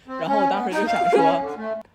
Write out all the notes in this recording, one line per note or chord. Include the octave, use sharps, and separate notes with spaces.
C4
C#4
B3
D#4
F5
F5
C#4
D3
A3